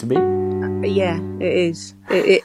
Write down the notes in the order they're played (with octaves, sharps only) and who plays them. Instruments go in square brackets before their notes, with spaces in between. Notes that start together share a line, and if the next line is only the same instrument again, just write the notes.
[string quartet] G2 [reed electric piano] F#4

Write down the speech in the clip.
to be? Yeah, it is, it, it,